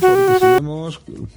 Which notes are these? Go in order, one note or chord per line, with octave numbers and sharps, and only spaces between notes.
F#4
G4
F#4
F#4